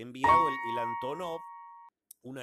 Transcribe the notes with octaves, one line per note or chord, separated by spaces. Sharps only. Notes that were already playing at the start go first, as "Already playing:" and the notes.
A#5 C#6